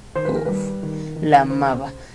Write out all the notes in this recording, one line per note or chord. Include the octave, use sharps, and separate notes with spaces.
D#3 C5
B4
A#4
G3 B4
D#3
D#3
C#3 C5